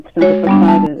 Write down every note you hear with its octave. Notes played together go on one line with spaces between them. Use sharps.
G#3 F#4 C#5
G3 B3 D4
A5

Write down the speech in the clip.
portanto a passar,